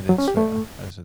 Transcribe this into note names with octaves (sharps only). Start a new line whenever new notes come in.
F#3
C#4
G4
A3